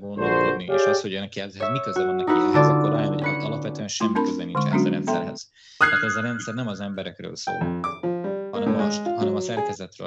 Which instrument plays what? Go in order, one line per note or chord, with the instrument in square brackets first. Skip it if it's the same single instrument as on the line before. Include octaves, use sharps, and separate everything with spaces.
[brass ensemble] A#1 D3 D4 F#4 C5
G4 G#4 C#5 D5 F5 G5
[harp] C#5 E5
F#4
D#4 E4 F#4 B4
D3 B3 D4 F4 D5
C#4 B4 C#7
[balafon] A3 E4 F4 C6
C4 D4 A#4 A5 B5
D3 G#3 C#6
F#3 G#3 B3 C#4 D4 F#4
B3 A4 E5 G5 A#5 C6
[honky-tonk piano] D#6 F6 F#6 G#6 C7
[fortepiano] G5
F2
D6
F3
G3
A#3
A2
G#3
F4
F#3
G#4